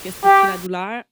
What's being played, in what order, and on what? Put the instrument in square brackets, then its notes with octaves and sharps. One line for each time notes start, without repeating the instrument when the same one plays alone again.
[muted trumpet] G4